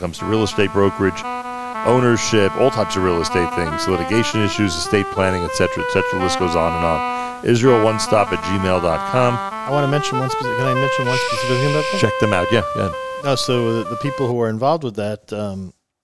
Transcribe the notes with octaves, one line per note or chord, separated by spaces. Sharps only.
A3
B3
A3
A3
A3
A3
B3
B3
A3
A3
A3
B3
B3
D4
E4
C4
D4
E4
F4
G4
A4
C5
B4
B4
C4
B3
A3
A3
B3
A3
A3
A3
G3
G3
A3
F4
G4
A4
G4
A4
B4
D5
C5
B4
D5
C5
D5
C5
D5
C5
D5
C5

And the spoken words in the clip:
comes to real estate brokerage, ownership, all types of real estate things, litigation issues, estate planning, etc., cetera, et cetera. The list goes on and on. Israel One Stop at gmail.com. I want to mention one specific. Can I mention one specific thing about that? Check them out. Yeah, yeah. No, so the, the people who are involved with that, um,